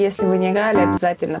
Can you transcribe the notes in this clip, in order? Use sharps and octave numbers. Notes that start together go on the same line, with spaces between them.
A4
G2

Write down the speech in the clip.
Если вы не играли, обязательно